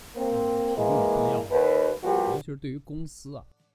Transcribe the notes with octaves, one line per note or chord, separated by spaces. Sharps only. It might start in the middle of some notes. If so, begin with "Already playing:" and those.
A#3 C4
E3 G#3 A#3
D#2 B4
F3 G3 A#3 B3 F#4 G4